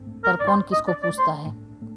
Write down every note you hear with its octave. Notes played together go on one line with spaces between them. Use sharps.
A#4
D5
C5
D#5
D5
D5
C5